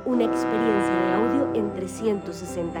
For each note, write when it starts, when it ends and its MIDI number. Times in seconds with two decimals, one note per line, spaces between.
0.12 1.75 47
0.12 1.67 64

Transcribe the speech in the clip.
una experiencia de audio en 360